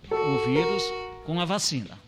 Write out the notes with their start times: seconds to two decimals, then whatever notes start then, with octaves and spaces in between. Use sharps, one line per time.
0.11 F#4 A4
0.34 A4
0.55 F#4 A#4